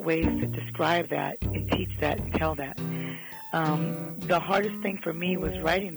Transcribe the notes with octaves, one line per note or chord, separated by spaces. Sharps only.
B1 F#2 A#3 D4
A#2
B1 G2
E1
A2 C3 E3 G3 A#3 G4
A5
C#3 E3 F3 B3 D4 D#4
D#2 F#3 A#3
G#3
F#3
A#1 F2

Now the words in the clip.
ways to describe that and teach that and tell that. Um, the hardest thing for me was writing